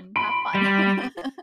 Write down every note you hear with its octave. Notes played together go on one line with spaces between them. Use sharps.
B5 C6 D7
G3